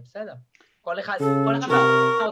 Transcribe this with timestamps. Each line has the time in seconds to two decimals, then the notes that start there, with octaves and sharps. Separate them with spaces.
1.20 C#3 A4
1.70 C3 A#4 C#6